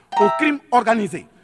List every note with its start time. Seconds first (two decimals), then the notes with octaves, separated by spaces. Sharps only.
0.12 G5
0.17 A#5
0.21 E5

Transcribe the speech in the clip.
au crime organisé,